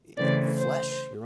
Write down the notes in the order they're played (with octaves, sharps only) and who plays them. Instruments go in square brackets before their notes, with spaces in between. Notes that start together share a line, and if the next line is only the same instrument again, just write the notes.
[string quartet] C#3 E3 A3 C4 D5
C5